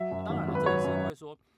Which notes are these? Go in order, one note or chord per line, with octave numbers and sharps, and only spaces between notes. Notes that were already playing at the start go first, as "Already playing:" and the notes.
Already playing: F#3 E5
F#2
G#1
G#1
B4
F#3 C#5
F#2